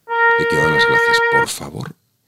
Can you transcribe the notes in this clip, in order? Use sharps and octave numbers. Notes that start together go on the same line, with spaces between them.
A#4